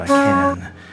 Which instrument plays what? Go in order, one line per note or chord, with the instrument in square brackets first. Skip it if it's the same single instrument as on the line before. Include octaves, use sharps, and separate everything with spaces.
[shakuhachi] C#4